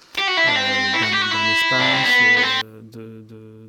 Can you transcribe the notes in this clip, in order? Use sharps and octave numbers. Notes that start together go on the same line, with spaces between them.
G4
F#4
E4
D4
C4
E4
F#4
G4
F#4
E4
D4
C4
B3
B3
C4